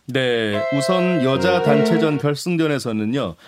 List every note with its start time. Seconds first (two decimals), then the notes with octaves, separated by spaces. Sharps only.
0.54 C5 E5
1.35 F#2 F#4 A#4
1.65 A3 E5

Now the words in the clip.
네. 우선 여자 단체전 결승전에서는요.